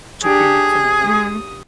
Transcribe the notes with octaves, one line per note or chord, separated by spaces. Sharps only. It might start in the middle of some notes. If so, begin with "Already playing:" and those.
D4 G4 G#4
D#6